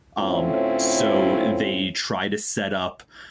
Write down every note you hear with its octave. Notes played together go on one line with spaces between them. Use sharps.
D2 A2 C4 C#4 E4 F4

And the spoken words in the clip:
Um, so they try to set up